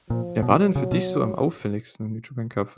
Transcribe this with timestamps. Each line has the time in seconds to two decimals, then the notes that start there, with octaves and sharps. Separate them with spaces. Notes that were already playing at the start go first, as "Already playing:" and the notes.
0.10 A#2 F3
0.42 B2 F#3
0.75 C#3 F#3
0.91 B2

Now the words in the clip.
wer war denn für dich so am auffälligsten im Japan Cup?